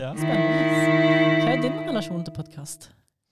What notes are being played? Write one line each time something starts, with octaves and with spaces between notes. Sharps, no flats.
D#3 E4